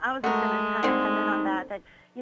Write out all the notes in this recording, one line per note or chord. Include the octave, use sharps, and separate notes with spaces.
G#3 A3 F#4 A#4 A5
D3 A#3 C4 D#4